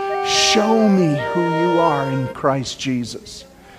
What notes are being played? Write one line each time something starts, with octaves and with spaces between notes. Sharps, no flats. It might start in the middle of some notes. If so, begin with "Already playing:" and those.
Already playing: G4
D#5
F#5
D#5
D5
C5
D5
A#4 D#5
D5
D#5
D#5
D5
C5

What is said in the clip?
show me who you are in Christ Jesus